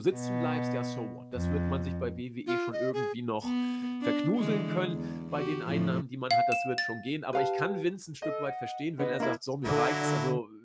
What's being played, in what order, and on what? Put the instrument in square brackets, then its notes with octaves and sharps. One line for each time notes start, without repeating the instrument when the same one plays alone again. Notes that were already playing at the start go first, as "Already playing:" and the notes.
[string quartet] B2
F2
[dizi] F4
D#5
G#4
[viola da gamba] B3
D4
D3 E3 G#3
E2
F#4 G4
F2 A2 F3
[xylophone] F5
E7
A6
[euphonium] G4 [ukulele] B4 F5 A5
[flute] A4 [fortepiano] D#5
[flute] F#5
[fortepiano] D3 B3 [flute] D#5
[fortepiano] A#3 E4
[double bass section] D3 [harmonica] F#3 A#3 E4 [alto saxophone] A4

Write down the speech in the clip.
sitzen bleibst, ja, so what. Das wird man sich bei WWE schon irgendwie noch verknuseln können bei den Einnahmen, die man hat. Das wird schon gehen. Aber ich kann Vince ein Stück weit verstehen, wenn er sagt, so, mir reicht's. Also,